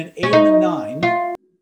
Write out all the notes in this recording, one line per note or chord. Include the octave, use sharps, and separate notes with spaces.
C#4
D#4
F4